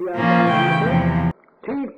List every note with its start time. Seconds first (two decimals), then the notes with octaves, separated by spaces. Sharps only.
0.14 A#2 F3 A#3 C#4 F4
0.49 C#3 E3 A3 G5
0.84 E2 C3 F3